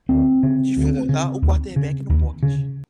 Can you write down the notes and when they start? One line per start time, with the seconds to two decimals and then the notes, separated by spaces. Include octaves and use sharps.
0.09 D2 C4
0.43 C#3
0.77 D2
1.09 C#3
1.42 D#2
1.76 C#3
2.09 D#2
2.43 C#3